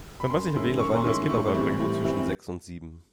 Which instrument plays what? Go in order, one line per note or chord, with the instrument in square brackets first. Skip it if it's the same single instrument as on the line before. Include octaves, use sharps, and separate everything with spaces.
[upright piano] B5
F#2 C6
D#3 G#3 C#4 E4 C6
F#2 C#6
C6
D#3 G#3 C#4 E4
C6
A2 C#6
E3 G3 C4
A2
E3 G3 C4